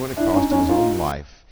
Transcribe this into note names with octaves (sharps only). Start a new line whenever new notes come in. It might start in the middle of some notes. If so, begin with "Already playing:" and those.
D4 E4
C#4 D#4
C#4 D#4
D#4 F4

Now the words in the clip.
when it cost him his own life,